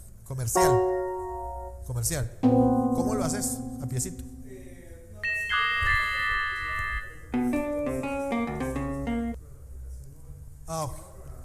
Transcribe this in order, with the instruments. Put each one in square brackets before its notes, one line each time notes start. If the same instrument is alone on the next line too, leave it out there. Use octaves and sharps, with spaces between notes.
[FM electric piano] F#4 C#5 F5 A#5
[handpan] A#2 B3 C4
[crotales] A#6 E7
D6 D#6 F#6 G#6 C7 G7
A6 B6 C7
[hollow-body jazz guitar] B2
D4
C3
C#4
A#3
D2
C3
C#3
A#3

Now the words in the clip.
comercial. Comercial. ¿Cómo lo haces? A piecito. Ah,